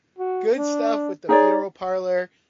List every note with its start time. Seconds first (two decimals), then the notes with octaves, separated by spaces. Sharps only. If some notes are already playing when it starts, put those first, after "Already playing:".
0.19 F#4
0.56 D4
1.29 D#4 G#4 C#5 D5